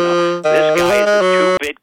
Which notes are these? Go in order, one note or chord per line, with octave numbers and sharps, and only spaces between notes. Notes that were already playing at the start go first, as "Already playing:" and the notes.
Already playing: F3
D#3
F3
G#3
G#3
F#3